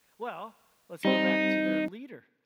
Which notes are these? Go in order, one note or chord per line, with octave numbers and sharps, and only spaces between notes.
G3 C4 D#4